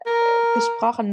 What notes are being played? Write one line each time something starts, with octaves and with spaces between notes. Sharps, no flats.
A#4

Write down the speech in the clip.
äh, gesprochen.